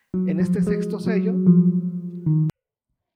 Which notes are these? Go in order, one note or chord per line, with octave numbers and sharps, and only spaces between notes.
F#3
F3
G#3
F#3
F3
D#3